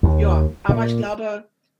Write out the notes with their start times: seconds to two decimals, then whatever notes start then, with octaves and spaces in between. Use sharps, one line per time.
0.03 D#2
0.69 A#2